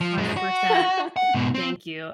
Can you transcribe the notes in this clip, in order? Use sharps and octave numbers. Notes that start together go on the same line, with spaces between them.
F3
F#2 G#3
F#4
F#5
G#2 B2
C4